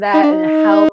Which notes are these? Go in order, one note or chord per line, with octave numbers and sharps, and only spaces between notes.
D#4
D4
D#4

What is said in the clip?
that and help